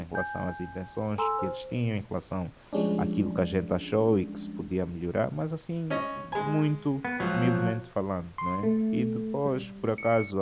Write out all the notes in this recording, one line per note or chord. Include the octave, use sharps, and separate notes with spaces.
G#5 G6
A4 G#5 A#5 C6 E6
C5
F3 G3 G#3 C#4 D4
C#4 D#5
G#3 G#5
B3
C#2 F3 F#3
C6
A3
G3
C#7